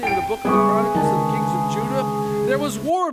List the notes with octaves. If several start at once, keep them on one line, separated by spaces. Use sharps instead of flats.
G5 D7
C#2 G3 B3 G#4 B4 E5 C#6
C#2 D3 D#3 A5